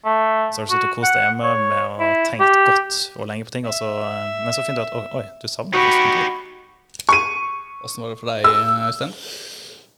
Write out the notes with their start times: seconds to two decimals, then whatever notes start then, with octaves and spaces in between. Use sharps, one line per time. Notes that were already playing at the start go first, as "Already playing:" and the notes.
0.05 A3
0.70 F#4
1.03 F#5
1.43 C#5
1.99 E4
2.40 G4
3.65 E5
5.74 D#4 F#4 G4 B5 C#6
7.09 C#6 D#7
8.44 E6